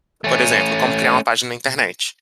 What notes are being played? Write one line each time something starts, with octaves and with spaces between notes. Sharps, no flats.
A3 C#4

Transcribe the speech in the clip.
Por exemplo, como criar uma página na internet.